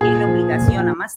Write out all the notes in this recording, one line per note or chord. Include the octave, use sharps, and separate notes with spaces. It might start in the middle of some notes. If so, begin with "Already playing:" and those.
A#2 G#4
F3
A#2
F3